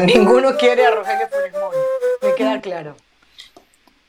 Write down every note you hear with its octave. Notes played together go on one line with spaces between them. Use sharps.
F#4
D5
A4
G5
C#5
D5
C5
B4
C5
C4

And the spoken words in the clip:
Ninguno quiere a Rogelio Funes Mori. Me queda claro.